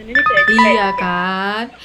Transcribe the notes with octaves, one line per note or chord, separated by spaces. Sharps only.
A6
D#6
A6
A6
B5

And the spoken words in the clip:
Indonesia ya. Jadi Iya kayak, kan.